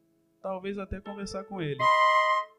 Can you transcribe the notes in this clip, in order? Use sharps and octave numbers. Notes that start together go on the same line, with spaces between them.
D#5 B5 C6